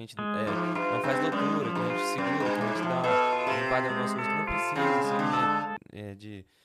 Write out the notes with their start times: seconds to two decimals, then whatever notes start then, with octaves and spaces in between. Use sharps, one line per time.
0.19 G#3
0.46 G#2 F3
0.75 G2 F4
1.04 G2 C4
1.32 F#2 G#3
1.61 F3
1.75 G2
1.90 F4
2.18 F#2 C4
2.40 G2
2.46 G#3
2.61 G#2
2.75 F3
2.83 A2
3.04 B2 A4
3.33 F4
3.47 C3
3.61 C4
3.90 G#3
4.18 A4
4.47 F4
4.76 C#3 C4
5.04 G#3
5.19 D3
5.33 A4